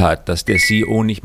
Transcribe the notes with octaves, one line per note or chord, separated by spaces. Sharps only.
B6
C#7
B6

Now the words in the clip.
hat, dass der CEO nicht